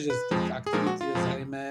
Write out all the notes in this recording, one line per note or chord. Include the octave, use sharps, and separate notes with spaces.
B4
F2 F3 G#3
G#4
A#2 F3 G#3 A#4
F#4
F4
F2 F3 G#3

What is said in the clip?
že z tých aktivít je zrejme